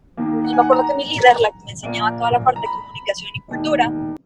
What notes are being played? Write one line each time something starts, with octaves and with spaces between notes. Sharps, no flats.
D#2 D#3 A#3
F#5
G#5
F#5
A#5
A#1 A#2 A#3
A#5
B5
E1 D#2 D#3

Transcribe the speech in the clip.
Entonces me acuerdo que mi líder, la que me enseñaba toda la parte de comunicación y cultura,